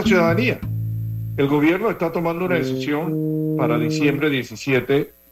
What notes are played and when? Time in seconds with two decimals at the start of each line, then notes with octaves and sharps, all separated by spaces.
0.04 A3
0.28 A#2
0.62 A1
2.46 C3
3.05 D#3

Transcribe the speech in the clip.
ciudadanía. El gobierno está tomando una decisión para diciembre 17